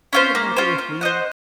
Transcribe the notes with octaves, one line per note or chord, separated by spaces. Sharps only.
C#4 F4 C5
A#3
C#4 F4 C5
F4
C5 D#5 F#5